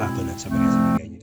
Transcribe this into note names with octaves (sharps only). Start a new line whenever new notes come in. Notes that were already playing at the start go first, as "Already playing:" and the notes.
Already playing: B2 G#3 C4 E4
C2 C3 F3 A3 C4